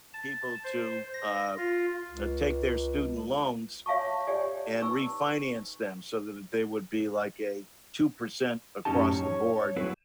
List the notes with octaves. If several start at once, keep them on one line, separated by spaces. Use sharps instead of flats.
A5
C5
A#6
F4
C#2
C#5 E5 F5 G#5 A5 C#6
G4 C#5 D5 G#5
D#4 B4 G#5 C#6 E6
F#2 A2 C#4 D#4 G4 A5
C#5
F#3 C4 E4 F#4 G#4 B4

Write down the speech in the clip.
people to take their student loans and refinance them so that they would be like a 2% across the board